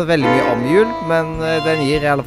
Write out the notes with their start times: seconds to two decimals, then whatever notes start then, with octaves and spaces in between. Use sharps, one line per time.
0.20 C#4 D#4 F4 G4 A4 B4
0.57 E4
1.44 F5 C6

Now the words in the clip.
så veldig mye om jul, men eh, den gir i alle